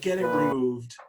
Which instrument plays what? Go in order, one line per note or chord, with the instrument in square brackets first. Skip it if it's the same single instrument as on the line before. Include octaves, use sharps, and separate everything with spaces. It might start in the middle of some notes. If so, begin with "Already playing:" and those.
[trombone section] A#2 B4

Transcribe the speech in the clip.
get it removed.